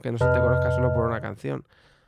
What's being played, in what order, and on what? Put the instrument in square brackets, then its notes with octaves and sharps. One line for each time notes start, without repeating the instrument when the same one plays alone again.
[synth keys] F2 C3 B4 D#5 A5 F6